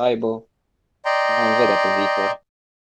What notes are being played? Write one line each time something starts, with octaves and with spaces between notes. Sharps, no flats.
D5 D#5 G5 A#5 C6